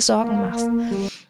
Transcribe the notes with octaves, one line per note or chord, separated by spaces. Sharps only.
A#3
G3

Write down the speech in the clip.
Sorgen machst.